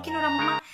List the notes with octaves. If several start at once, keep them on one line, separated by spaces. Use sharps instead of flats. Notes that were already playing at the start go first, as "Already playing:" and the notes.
Already playing: F2
A#5
C#3 G#3 D#4 A#4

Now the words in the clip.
qué no oramos más,